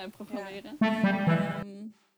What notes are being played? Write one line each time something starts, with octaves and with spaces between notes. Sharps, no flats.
A3
G3
E3